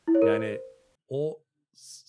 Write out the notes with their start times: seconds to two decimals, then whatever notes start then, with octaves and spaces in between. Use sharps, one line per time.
0.08 E4
0.15 C#5
0.22 A#4
0.29 C5